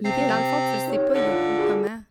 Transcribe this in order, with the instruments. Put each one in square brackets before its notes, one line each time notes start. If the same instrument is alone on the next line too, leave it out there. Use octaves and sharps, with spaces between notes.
[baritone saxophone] C3 [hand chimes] C7
[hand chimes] D#4 G4 C#5
[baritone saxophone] D3
[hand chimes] F4
F#4 G#4